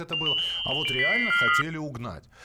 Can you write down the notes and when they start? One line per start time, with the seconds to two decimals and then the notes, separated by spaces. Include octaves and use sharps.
0.13 F7
0.26 F#7
0.38 G7
0.54 G7
0.71 F7
0.85 D7
0.99 B6
1.12 C7
1.30 F6
1.48 D#6